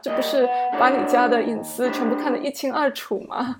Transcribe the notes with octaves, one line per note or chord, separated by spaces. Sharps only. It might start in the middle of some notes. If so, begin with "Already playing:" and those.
G3 A#3 D#5
B3
D4 F#4 A4 A#4 C#5 D5
D#2
D4 G4 C5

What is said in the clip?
这不是把你家的隐私全部看得一清二楚吗？